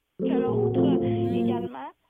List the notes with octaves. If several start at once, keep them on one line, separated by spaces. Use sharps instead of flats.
F#3 A3 C4
A#4
A#2 G#4
F#4
F3 A3 C4 F4
F4
A2
F#3 A#3